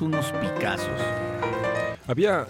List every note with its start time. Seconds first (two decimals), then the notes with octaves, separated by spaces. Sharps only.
0.13 D#3 D5
0.23 D5
0.34 D#3 D5
0.45 C5
0.56 F3 C5
0.77 G2 D#5
0.99 A#2 D#5
1.20 F3
1.42 A2 A#4
1.53 C5
1.64 F3 D5
1.75 D#5